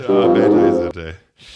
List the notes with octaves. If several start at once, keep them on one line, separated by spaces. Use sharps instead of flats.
G2
F2
G2
G#2
F2